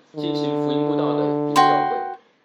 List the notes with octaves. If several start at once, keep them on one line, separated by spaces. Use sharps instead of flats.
D3
F#4 G5 C6